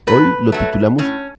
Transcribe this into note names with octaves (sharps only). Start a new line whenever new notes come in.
A2 B4
F#3 A3
A2 C#4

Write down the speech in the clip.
Hoy lo titulamos